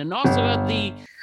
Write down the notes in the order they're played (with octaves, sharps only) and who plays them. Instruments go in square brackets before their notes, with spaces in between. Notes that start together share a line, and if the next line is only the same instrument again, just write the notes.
[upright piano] G1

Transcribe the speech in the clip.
And also at the